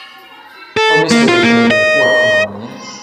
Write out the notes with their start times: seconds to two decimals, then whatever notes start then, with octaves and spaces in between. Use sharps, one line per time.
0.77 A4
1.11 A#3
1.28 F4
1.43 A#3
1.71 D#5